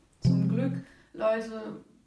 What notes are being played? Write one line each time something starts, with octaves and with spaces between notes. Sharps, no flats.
C3 F3 C4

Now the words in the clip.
zum Glück Leute,